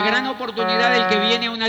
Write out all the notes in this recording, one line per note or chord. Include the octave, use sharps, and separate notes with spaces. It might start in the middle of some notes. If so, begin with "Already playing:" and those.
Already playing: G#3
F#3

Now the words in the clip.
gran oportunidad del que viene a una